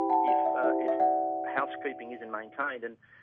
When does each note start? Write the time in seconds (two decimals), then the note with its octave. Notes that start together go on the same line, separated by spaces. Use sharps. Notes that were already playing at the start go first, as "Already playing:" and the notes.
Already playing: E4 G4 C5 G5 B5
0.10 F#5 A5
0.28 D5 F#5
0.45 E5
0.63 E4 G4 C5 E5
0.88 E5
1.00 D5 F#5